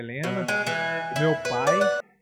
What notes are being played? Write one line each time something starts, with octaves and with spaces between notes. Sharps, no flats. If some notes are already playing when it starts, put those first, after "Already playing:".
B2
G#3
E3
E4
B4
D5
F#5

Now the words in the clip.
Helena, o meu pai